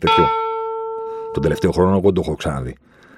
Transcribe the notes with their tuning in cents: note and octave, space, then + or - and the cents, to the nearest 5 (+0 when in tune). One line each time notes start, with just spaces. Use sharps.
A4 +30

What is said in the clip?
τέτοιο. Τον τελευταίο χρόνο εγώ δεν το έχω ξαναδεί.